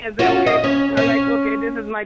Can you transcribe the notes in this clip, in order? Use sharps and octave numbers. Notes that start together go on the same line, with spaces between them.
C#4 F4 F#4
D#5
C#4
C#4